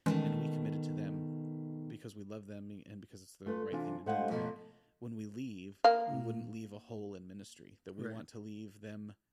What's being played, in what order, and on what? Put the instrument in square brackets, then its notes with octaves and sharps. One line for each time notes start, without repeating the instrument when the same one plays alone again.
[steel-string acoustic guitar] B2 D#3 A3 [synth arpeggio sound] E3 G#3 C#4
[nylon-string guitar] A3 F4 B4
C3 E3 D4 F4
A2 G#3 C5 D#5 F5 F#5
B2 F3 A3 A#3
[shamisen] A#3 F5